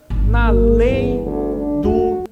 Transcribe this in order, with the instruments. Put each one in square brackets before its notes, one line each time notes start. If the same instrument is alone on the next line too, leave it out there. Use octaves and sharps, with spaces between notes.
[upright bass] G#1 G2
[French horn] A#3
[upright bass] G1 G3 [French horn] E2
[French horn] D2
D4
[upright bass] F2 [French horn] F#4